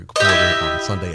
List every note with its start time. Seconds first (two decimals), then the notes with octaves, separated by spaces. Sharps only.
0.16 D#5
0.20 G4
0.24 E5
0.29 E4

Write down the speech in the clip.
Reporter on Sunday